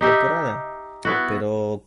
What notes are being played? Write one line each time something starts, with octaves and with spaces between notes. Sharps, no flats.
D#4 G4 E5
B3 E4 F#4